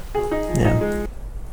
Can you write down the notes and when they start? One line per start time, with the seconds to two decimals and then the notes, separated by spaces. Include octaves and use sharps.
0.15 G#4
0.31 D#4
0.48 F3
0.65 D#4
0.81 G#3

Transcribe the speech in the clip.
Yeah.